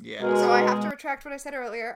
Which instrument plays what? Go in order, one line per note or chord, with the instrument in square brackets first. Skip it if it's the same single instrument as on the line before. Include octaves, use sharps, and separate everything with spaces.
[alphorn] B2 [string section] G#3 [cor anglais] A#4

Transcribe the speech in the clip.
Yes. So I have to retract what I said earlier.